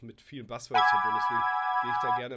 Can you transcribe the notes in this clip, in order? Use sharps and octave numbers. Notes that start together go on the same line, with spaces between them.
F#5 G#5 B5 D6 E6 G#6